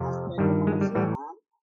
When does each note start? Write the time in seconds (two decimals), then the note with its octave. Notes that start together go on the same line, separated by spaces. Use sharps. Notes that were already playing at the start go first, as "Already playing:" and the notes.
Already playing: F2 C3 F3
0.38 G2 D#3 G3
0.67 G#3
0.81 G3
0.95 A2 E3 G3